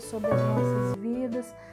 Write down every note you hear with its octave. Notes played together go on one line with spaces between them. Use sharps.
D5
B2 C#5
B3